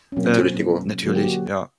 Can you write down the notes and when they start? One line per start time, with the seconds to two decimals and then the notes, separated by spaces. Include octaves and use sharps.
0.12 C#4
0.16 B2 F#3 A#3 C4
1.05 D3 F#3 A#3 F#4
1.15 G4
1.24 F#4